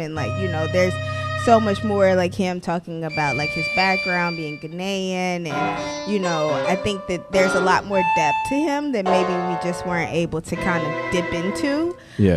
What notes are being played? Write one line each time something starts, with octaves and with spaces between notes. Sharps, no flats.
G2 C3 D#5
D5 D7
G2 D3 E3
D4
C5
C3
D5
G#2 C#3 G4
A5
F#4 A4 C5 C#5 D#5 F5
B2 E4 B4 C5 E5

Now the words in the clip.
And, like, you know, there's so much more, like, him talking about, like, his background being Ghanaian. And, you know, I think that there's a lot more depth to him that maybe we just weren't able to kind of dip into yeah.